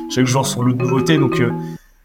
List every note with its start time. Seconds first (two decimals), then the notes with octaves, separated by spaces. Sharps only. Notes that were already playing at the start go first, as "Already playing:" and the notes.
Already playing: B3 E4
0.09 D4
0.26 D3
0.44 G3
0.62 C4
0.80 E3 F#4
0.88 G4
0.97 B3 F#4
1.08 G4
1.15 E4 F#4
1.32 E3 F#4
1.50 B3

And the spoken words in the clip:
Chaque jour son lot de nouveautés donc euh,